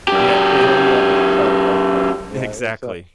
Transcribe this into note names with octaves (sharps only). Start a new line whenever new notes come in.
F#2 G4